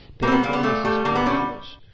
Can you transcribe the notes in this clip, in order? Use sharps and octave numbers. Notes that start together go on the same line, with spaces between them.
G3 A#3 C4
B3
A#2 A#3
B3
A#2 A3
G3 A3
D3 A#3
B3
G3 C#4